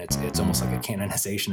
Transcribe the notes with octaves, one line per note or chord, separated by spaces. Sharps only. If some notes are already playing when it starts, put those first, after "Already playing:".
C#2
E2
B1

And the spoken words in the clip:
it's it's almost like a canonization